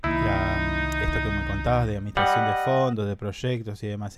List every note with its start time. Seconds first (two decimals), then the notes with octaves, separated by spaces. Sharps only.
0.04 C2 D#3 A#3 D#4 E4
2.17 G3 D#5 F#5